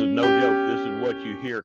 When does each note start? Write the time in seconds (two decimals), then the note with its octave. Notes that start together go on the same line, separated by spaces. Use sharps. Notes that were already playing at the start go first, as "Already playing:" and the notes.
Already playing: C#4
0.23 G4